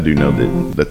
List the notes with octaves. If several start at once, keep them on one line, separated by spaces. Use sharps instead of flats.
C3 F3
F3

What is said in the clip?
do know that, that